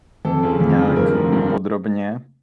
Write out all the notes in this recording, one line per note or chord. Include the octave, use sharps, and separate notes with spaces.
F2 A4
C#3 F3
F2
C#3 F3
G2 A#4
D3 F3
G2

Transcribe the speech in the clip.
nějak podrobně,